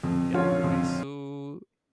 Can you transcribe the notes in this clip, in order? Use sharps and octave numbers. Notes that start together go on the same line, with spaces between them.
F2
F3 C#4 F4 C#5
F2